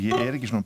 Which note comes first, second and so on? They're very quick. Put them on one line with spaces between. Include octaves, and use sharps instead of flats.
F#4 G4 C#4 D5